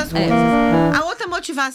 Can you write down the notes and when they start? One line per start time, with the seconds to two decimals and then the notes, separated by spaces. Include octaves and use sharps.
0.09 E3
0.30 A#3
0.50 D4
0.71 E3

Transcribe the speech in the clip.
assim. essas é. coisas. A outra motivação,